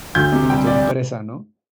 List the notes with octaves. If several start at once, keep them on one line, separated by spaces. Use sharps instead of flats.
D2 G6
C3
G3 G5
D5